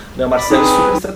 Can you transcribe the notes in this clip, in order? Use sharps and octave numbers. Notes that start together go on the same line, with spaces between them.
D5 B5
C4 D#4 G#4 B4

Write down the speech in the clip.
Né? O Marcelo é super